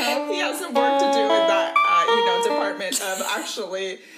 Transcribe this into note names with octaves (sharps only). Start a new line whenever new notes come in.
D4
C#4
E4
D6
A#4
D4